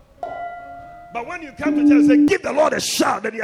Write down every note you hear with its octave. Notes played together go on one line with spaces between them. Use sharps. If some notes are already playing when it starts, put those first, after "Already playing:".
F5
D4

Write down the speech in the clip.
But when you come to church and say, give the Lord a shout, then you